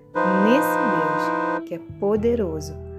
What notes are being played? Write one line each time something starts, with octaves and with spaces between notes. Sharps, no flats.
F3 D#4 B4 C5